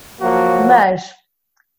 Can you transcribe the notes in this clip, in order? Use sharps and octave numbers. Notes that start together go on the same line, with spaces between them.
F3 F#3 A#3 F#4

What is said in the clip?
Mas